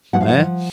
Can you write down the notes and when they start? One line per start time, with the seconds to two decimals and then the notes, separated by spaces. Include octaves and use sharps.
0.13 F3 F#5
0.21 F5
0.28 F#5
0.38 F3